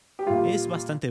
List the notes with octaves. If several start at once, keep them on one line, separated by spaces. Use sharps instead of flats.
G4
A#2 G3 F4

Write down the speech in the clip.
Es bastante